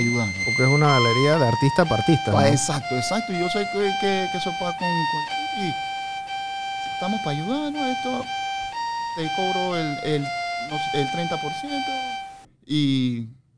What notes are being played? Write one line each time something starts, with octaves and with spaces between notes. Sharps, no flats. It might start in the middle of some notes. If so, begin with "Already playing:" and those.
Already playing: C7
C7
C6
A#5
G5
G5
F5
F5
G5
A#5
G5
G5
G5
G5
A#5
G5
F5
F5
G5
G5